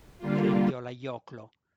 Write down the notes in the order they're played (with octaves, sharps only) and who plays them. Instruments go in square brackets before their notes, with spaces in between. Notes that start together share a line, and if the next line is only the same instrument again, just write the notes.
[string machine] D3 G3 A#3 F4